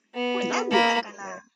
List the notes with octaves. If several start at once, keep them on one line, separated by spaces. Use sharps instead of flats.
B3
A#3 B5